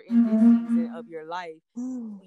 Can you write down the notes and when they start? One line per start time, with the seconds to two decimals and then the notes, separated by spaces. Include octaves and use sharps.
0.09 A#3
0.23 A3
0.38 A#3
0.65 A#3